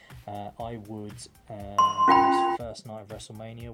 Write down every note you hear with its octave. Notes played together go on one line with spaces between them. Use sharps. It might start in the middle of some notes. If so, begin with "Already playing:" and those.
C6
C#4 F4 G5 B5